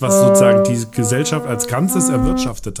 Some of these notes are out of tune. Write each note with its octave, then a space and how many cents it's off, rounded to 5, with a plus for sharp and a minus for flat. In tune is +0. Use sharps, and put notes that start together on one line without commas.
G3 +0
B3 -40
C4 -35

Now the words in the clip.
was sozusagen die Gesellschaft als Ganzes erwirtschaftet